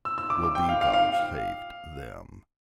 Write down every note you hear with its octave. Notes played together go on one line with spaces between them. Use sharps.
E6
E6
D6
D6
G5
F5
F5
F5